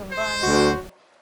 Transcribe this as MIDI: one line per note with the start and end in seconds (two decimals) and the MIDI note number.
0.12 0.74 72
0.43 0.72 38
0.43 0.81 66